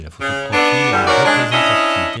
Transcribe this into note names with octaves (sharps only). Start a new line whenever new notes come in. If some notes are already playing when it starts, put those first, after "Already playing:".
C#3
B3 D4
E2 D3 G3
D#3 C#4 F#4 A#4 D5
G#3 D4
C#4 D4 E4 D#5